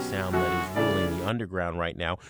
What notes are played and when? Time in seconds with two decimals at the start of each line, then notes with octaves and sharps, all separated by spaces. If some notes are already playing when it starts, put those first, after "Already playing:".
Already playing: B2 F#3 C#4 G4
0.33 F#2 D3 F#3 F#4
0.75 C#3 E3 A3 D4 D5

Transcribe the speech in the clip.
sound that is ruling the underground right now.